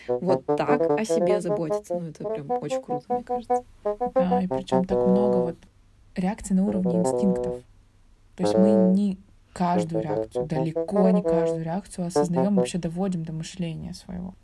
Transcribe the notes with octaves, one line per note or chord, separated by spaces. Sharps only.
B2
C3
D3
D3
E3
D3
E3
F3
G#3
G#3
G#3
F3
G#3
A3
B3
C4
B3
B3
B3
B3
G#3
B3
C4
B3
C3
C3
B2
G#2
A2
B2
A2
C3
B2
G#2
A2
G#2
A2
G#2
A2
B2
C3
E3
G#3
A3
G#3
E3
D3
C3
B2